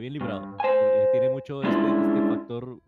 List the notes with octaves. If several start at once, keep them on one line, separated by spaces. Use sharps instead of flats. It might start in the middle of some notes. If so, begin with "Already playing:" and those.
G2
C5 G#5
G3 G#3 C#4 D4 E4 F4